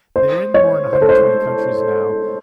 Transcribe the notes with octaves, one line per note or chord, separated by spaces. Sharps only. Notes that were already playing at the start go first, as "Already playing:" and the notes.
C5
C#5
C5
A4
C5